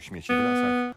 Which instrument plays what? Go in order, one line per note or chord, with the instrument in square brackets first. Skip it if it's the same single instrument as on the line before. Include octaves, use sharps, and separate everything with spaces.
[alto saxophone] B3